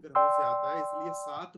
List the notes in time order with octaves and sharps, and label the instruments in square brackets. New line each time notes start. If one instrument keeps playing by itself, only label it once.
[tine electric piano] D5 G5 C6 E6